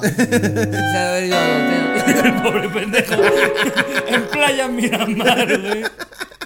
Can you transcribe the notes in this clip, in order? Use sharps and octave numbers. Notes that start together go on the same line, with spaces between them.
G#2
G5
A3 B3 C#4 F#4 D5 F5 B5
F4 G#4 A4 C#5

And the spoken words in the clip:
Se, se ha de haber ido al hotel. Y el pobre pendejo. en playa Miramar, güey.